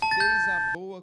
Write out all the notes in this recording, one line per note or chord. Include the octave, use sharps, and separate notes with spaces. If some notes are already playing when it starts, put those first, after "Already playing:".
A5
A6
G6